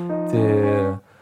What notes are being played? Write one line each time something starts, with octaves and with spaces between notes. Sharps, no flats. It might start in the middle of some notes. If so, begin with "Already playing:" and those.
Already playing: F3
D#4
C#4
C#4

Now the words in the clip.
t'es-